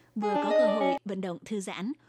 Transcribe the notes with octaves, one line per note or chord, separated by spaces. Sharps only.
G#4
D4
D#5
D5
C#4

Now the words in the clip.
vừa có cơ hội vận động thư giãn,